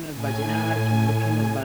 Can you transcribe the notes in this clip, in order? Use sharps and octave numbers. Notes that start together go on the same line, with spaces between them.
A2 G#5